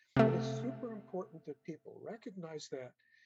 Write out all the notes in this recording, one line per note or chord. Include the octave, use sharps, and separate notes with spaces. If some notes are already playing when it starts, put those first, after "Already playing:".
C3 A3